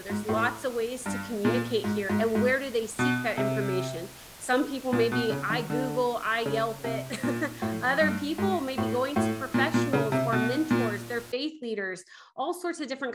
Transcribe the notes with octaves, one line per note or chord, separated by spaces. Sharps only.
G#2
A2
G2
A#2
G#2
G#2
G#2
B2
C3
A#2
B2
C#3
D#3
D3
C#3
C3
A#2
A2
G2
G#2
A2
A2
A#2
A#2
C#3
C3
B2
A#2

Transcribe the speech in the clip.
There's lots of ways to communicate here. And where do they seek that information? Some people maybe i google i yelp it. Mm-hmm. other people maybe going to professionals or mentors their faith leaders all sorts of different